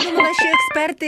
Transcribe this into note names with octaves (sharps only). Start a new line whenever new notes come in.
C6
A5
C6
D5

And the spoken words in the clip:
думала, що експерти